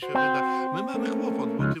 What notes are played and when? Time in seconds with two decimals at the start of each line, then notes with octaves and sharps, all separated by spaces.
0.02 F#4 C5
0.15 C4
0.94 A3 A#3 C#4
1.59 C#2 F3 C#4 D#4